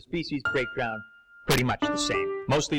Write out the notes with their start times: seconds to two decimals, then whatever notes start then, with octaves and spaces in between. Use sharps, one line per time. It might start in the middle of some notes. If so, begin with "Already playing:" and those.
0.45 F6
1.82 D4
2.14 G4